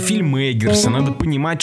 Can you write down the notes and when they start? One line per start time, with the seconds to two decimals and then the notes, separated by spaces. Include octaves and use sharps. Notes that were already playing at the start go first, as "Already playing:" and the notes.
Already playing: F#3
0.67 G#3
0.84 B3
0.99 C#4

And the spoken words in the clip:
фильм Эггерса. Надо понимать,